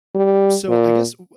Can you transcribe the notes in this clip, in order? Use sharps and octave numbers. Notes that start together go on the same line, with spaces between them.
G3
A#2